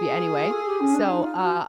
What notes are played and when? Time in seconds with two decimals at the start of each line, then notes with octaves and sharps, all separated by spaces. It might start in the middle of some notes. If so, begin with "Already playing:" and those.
Already playing: G#4
0.08 F4
0.36 F4
0.51 A4
0.65 G4
0.80 C#4
0.94 D4
1.09 D#4
1.22 F4
1.37 F#4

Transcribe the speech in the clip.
you anyway. So uh,